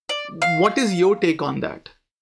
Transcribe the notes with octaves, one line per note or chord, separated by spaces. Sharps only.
D5
F5